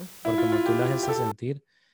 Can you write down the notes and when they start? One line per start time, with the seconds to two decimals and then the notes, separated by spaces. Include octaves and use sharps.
0.25 E4
0.38 F4
0.52 F4
0.66 G4
1.03 G4
1.08 A4